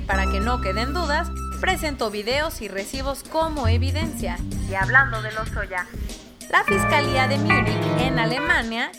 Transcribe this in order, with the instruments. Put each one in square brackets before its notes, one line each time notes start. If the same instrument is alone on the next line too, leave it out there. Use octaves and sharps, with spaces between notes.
[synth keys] C2 E6
[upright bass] F2
A#3
G2
B2
F1
[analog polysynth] A2 F3 G#3 [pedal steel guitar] D5
[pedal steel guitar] F#4 G4
D#3 E3
[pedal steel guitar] B4 [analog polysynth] D5